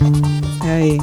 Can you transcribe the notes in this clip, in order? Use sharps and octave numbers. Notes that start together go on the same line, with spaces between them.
D3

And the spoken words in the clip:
Ahí.